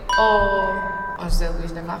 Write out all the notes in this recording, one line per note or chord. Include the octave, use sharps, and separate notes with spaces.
B5 G6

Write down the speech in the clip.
Ou ao José Luís Navarro?